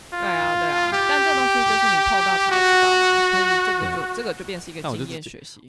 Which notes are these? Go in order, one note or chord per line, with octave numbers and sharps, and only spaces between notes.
F4
G4
F#4